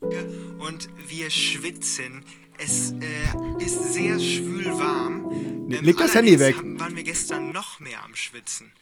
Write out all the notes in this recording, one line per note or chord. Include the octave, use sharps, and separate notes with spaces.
F3 G#3 C#4 A4 B4
E3 A3 C#4
B2 G3 B3 D4
E4
F4
F4
E4 F#4
C3 F3 A3 C#4 F4 G4
E4 F#4
F4 G4
E4
F4
F4
E4
C3 D#3 G#3 B3 D4
E4
F4
F#4
F4
D#3 G#3 B3 D4
E4 F#4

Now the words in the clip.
Und wir schwitzen. Es äh, ist sehr schwül warm. Nee, leg das Handy weg. haben- waren wir gestern noch mehr am Schwitzen.